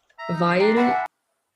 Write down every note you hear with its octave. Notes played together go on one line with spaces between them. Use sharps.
E5 A#5
D#4
C6
D4 G5 A#5
E5 F#5 B5
G#5